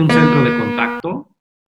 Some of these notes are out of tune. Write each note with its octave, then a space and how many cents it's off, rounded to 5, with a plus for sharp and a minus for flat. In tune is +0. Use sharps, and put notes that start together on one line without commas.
A#3 +45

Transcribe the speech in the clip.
un centro de contacto,